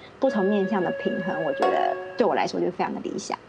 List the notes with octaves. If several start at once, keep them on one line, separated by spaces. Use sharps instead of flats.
C#5
F#4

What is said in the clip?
不同面向的平衡，我觉得对我来说就非常的理想。